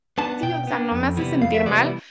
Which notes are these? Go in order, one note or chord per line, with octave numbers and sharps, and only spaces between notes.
B3 D4 A5
B2 G5
B3 D4
F2
C3 E3 G3 B3
F2 F5
E5
C3 E3 G3 B3 D5
E4